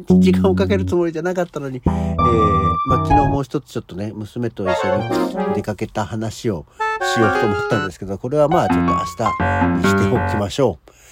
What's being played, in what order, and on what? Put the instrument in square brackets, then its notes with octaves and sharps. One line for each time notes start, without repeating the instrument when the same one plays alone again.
[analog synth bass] F#2
[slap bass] E2 G3
[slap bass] E2 G2 D#3 [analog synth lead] D6
[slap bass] F#2 D#3
[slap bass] D1 G1 [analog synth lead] G#5
[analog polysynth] C#5 D#5 F5 A5 A#5
A4 C5 C#5 F#5
A#2 G5
F#3 A#3 C4 D#4 F4
F#3 G3 G4 G#4
[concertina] A4 A5
F#4 C#5 G5
[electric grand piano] C4 D6 F6
G#4
[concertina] F6
[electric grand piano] D3 [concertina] E6 F#6
[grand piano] F#5
F2
C#6
C6
F#1
F2
G2
F#1